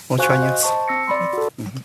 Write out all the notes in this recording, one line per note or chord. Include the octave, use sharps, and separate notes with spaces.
F#4 C5 F5 G#5 C#6 F#6
D#5
C5 A5 C#6
C4 E6 A#6 C#7
D5 B5 C6
F#4 A4